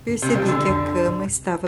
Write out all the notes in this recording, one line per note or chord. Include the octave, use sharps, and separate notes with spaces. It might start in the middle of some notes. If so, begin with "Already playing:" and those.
C3
A#2
G3
F3
D3